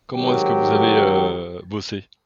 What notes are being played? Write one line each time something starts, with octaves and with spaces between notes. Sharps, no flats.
G#1 F#3 G4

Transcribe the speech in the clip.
Comment est-ce que vous avez bossé?